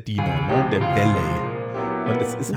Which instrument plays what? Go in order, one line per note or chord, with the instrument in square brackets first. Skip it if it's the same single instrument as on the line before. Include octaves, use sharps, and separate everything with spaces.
[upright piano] C#2 [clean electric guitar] G#4
[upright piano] C3 F3 G#3 C4 [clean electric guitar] G4
[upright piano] C#2 [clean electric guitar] F4
[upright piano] C3 F3 G#3 C4
A#2
F#3 B3 E4 G4
[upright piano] A#2 [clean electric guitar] B3